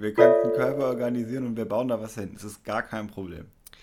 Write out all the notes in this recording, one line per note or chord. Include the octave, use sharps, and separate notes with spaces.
F4 A4 C#5 D5 E5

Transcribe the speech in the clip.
Wir könnten Körper organisieren und wir bauen da was hin. Das ist gar kein Problem.